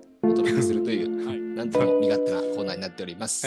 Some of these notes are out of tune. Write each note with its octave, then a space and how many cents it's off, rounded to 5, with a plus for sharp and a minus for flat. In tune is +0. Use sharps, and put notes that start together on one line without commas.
A3 +0 F4 +0
D4 +0 B4 +0 D#5 +0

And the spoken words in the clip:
お届けするという はい。なんとも身勝手なコーナーになっております。